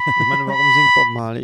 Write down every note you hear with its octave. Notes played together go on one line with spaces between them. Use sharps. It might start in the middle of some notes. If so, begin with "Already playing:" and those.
Already playing: B5
B5